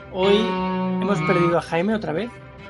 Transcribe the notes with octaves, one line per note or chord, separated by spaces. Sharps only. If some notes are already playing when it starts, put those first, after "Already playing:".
F#3
D#3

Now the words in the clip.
Hoy hemos perdido a Jaime otra vez.